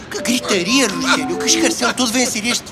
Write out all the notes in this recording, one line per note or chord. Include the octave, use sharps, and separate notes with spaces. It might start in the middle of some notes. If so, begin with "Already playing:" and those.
D5
B4
C6
C4
F#5
A4
E4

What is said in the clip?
Que gritaria, Rogério! Que escarcel todo vem a ser este!